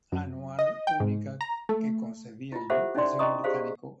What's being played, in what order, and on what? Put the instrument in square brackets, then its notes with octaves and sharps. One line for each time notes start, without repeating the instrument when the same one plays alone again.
[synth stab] F#2
D#5
G5
G#2
A#5
A3
[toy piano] E4 F4
G4 A4 C5 E5 F#5 D6
C#4 D#4 E4 D5 C6
C#4 D#5 A#5 C#6 D#6
G4 G#4 C5 F5